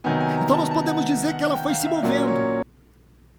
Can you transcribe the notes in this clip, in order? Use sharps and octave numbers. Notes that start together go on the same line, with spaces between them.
C3 D#3 F#3 B3 D#4 G#5
G#5
A#5
A5
A5
F#5
F#5
G5
F5
E5
A#2 F#3 A#3 C#4 D5
C#5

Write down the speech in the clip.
Então nós podemos dizer que ela foi se movendo